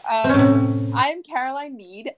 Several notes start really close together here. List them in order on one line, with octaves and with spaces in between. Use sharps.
C4 C#4 A2 C3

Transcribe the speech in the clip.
Um, I am Caroline Mead.